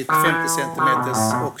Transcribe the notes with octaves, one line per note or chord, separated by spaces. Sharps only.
D#3
E3
D#3
B2
A2
B2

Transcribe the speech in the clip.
ett 50 cm och